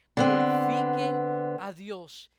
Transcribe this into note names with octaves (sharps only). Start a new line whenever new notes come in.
D3 B3 C4